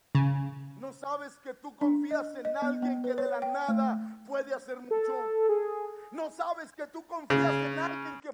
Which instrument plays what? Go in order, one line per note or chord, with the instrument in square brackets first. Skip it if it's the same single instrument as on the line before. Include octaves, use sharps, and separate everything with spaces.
[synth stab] C#3
[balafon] D4
D#5
D#5
B3
B3
B4
C#5
G5
A3
[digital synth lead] A4
G#4
[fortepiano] C#3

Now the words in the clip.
No sabes que tú confías en alguien que de la nada puede hacer mucho. No sabes que tú confías en alguien que